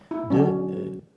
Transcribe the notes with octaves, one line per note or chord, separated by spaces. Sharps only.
E4
D3 F#3 C#4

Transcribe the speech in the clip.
de euh,